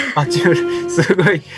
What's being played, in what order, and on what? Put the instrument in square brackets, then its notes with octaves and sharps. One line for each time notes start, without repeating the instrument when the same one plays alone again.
[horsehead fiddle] F4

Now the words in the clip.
あ、チーム、すごい、